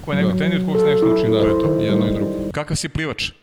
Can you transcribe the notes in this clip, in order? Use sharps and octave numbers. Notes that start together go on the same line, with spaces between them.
F#3
A4
E4
C5
D#3
G3